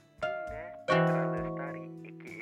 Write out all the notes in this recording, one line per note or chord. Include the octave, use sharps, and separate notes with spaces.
D#5 F5
E3 F#4 C5 D#5 G5 C#6